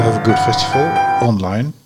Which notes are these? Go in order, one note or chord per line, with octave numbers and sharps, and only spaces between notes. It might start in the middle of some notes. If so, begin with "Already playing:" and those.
Already playing: A1 G2 D3 F5
F#5
G5
G5